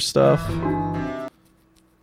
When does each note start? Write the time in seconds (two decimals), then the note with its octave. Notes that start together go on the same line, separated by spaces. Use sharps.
0.19 E3
0.45 G1 D#3 E3
0.63 D4 F#4
0.94 C3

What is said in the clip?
stuff.